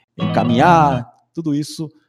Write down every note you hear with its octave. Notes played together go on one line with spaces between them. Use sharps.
G#2 E3 B3 C#5
D#5
E5
C#5
D#5
E2 C#3 E3
D#5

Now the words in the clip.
encaminhar, tudo isso